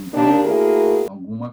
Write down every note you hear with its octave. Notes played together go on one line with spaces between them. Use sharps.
D#2 D4
A3 A#3 E4 F#4 G#4 A#4